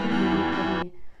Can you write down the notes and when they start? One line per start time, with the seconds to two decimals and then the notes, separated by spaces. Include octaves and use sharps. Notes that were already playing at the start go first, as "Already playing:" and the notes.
Already playing: E2 E3 G3
0.12 E2
0.32 E3
0.53 E2